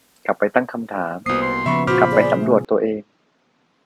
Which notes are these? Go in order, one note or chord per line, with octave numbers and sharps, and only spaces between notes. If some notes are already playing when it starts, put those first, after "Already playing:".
C2 A#3 B3 F#4 C5 D#6 C7
C6
C#3 F3 B3 E5 B5 C#6
A#2 F4 F#4 C5 B5 D6 F6
G#4 D5
A3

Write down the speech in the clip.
กลับไปตั้งคำถามกลับไปสำรวจตัวเอง